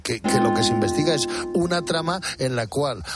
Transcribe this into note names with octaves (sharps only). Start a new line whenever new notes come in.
G#3 B3 C4 D#4 F4 A4